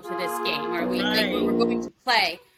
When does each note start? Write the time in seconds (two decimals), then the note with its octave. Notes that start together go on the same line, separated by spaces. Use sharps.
0.04 A#3 F4 G#4
0.78 B1 D#3
1.34 A#1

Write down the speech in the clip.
to this game," or "We like, Right. we're, we're going to play."